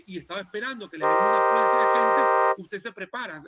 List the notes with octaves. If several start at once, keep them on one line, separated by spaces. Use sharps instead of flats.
G4 A#4 C5 D#5